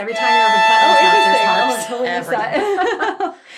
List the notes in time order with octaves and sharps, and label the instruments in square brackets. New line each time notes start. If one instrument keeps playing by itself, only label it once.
[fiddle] E5 A5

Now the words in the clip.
Every time you're over at oh, Putnam's house, there's interesting. Oh, harps. totally missed that.